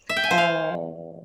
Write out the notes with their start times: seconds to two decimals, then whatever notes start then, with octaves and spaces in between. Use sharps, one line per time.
0.09 E5
0.17 G5
0.24 G#5
0.31 C5
0.38 F5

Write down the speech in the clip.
Euh,